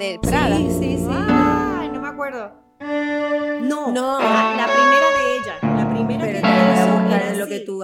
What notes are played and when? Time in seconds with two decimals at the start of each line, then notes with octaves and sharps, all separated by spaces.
0.23 A#1 F#2
1.28 B3 D4 A4
2.82 D4 D5
4.19 A3
4.66 C#5
5.63 D2 A#2
6.43 F#3 A3 B3 C#4 E5 F5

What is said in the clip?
de Prada. Sí, sí, sí, ¿no? Ay, no me acuerdo. No. No. Ah, la primera de ella. La primera que ella lo voy a hizo buscar era en lo que así, tú